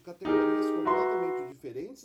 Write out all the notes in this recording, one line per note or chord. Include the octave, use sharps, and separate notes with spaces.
D#4 G4 G#4 A#4
F#4 B4 E5 A#5 C6